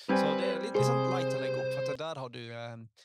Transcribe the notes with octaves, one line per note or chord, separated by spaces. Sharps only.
G3 C4 B4 G#5
C3 G#4 C5